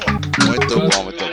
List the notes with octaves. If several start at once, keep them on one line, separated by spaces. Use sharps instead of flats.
D#2 C#3 G#3 G#5 D6
F#2 D3
B2 F#3 G#3 C#4 F6
F#2 D3 G#4 F#5 C#6
E3 F3 G3 G4 A#4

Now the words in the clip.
Muito bom, muito bom.